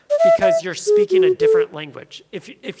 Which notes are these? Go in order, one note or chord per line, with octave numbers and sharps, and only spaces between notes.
D5
E5
E5
G#4
F#4
A4